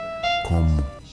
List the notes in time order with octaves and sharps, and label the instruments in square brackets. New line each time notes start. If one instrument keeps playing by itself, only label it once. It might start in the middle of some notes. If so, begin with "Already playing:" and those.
Already playing: [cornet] E5
[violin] F5
[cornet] D5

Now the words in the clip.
como